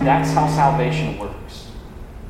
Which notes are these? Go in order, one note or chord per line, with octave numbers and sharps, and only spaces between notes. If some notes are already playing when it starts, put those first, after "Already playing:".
D#3 C#4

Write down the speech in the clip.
That's how salvation works.